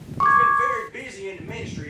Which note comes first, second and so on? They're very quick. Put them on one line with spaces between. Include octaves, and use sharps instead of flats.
C#6 D6 G#6